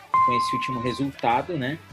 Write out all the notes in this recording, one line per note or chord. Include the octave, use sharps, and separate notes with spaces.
C6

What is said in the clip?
com esse último resultado, né?